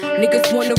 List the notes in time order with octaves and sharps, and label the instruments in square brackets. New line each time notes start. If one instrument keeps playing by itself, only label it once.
[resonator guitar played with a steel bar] D4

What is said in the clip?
Niggas wanna